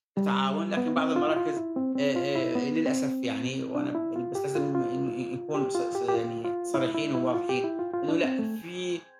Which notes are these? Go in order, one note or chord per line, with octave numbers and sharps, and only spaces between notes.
G3
B3
C4
F4
E4
F4
E4
C4
C4
F4
E4
B3
C4
D4
E4
F4
G4
F4
F4
G4
F4
G4
G4
F4
F4
E4
E4
E4
F4
G4
E4
F4
F4
D4
C4
A3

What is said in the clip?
تتعاون لكن بعض المراكز آه، للأسف يعني وأنا بس لازم نكون يعني صريحين وواضحين إنه لا في